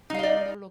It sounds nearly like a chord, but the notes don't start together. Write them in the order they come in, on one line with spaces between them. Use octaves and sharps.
D#4 F5 D#5 D5